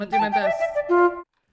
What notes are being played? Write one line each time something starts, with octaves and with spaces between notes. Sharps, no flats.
G5
A5
G5
D5
E5
E5
D5
F4